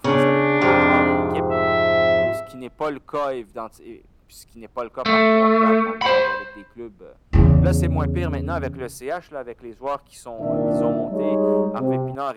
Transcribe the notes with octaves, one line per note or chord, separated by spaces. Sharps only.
C#3 D4
F2 G#2 C3
E5
A3
C5 B5
E2 C#3
C2 A#2 D#3 A#3 D4 E5
G3 G#3 D#4 C#5
C3